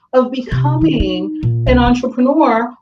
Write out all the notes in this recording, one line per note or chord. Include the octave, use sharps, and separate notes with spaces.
C3
D#3
D#4
A#2
C#2 C3
C4